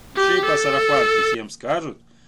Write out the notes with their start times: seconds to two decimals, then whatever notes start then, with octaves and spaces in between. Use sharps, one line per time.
0.17 G4
0.46 A4